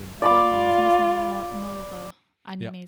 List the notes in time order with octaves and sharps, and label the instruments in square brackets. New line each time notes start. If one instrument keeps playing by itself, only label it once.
[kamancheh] F4 [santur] D5 B5 D6